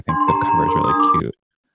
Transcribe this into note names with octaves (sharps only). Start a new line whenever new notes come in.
D4 C6
C6
G4 A#5
D4 A#5
A#4 C6
D#6
D4
D6